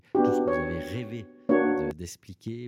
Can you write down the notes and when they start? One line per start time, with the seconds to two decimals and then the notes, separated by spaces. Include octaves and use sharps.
0.15 B3 D4 F#4 G4
0.48 C#5
1.49 A#3 D4 F#4 C#5